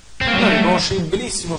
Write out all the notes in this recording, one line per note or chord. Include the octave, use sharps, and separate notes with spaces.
C4
A#3
F#3
G3
A3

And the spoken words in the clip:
io riconoscibilissimo